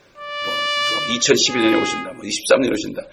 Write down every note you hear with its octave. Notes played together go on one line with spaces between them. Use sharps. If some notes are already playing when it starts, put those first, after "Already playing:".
D5
G#4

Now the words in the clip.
뭐, 누가 2012년에 오신다, 뭐 23년에 오신다.